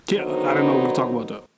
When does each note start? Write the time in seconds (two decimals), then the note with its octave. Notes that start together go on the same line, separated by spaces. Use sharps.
0.14 D3 D#3 F#3 B3 D#4 C5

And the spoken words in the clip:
Yeah, I don't know if we can talk about that.